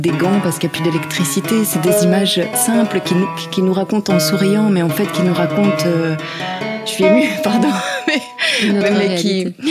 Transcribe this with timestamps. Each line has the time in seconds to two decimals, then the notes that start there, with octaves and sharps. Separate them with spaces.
0.08 C#3
0.13 D#3
0.24 F#3
0.33 E3
0.75 E3
0.96 D#3
1.17 C#3
1.44 E3
1.72 F#3
1.87 G#3
2.42 A3
2.53 B3
2.74 G#3
2.84 F#3
3.05 E3
4.10 D#3
4.89 D#3
4.94 E3
5.04 E3
5.14 D#3
5.25 F#3
5.35 D#3
5.50 D#3
5.64 D#3
5.77 D#3
6.19 E3
6.40 F#3
6.61 A3
7.02 D#4
7.45 B3
8.70 A3
8.81 G#3
8.91 B3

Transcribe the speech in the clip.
des gants parce qu'il n'y a plus d'électricité. C'est des images simples qui nous, qui nous racontent en souriant, mais en fait qui nous racontent euh, je suis émue, pardon, mais, qui,